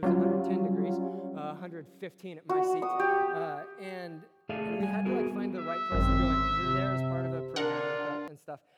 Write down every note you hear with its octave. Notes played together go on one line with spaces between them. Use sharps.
F#3 G3 C#4 F4
F#4
D#6
G4
A3 G#4 A4 D5 E5 F5
G3 G#5
B3 F#4 G#4 A#4
E5
G#1 F#2 C4
C3
D4 F4 A#4 F#5